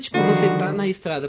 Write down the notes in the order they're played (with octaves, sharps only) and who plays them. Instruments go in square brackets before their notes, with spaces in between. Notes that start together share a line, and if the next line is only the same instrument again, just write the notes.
[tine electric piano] D3 G3 [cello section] D#3 F3 [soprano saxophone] F#4